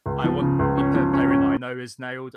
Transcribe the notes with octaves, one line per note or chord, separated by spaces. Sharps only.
C#2
F3
C#3
C#2
C#4
F3
C#4
C#4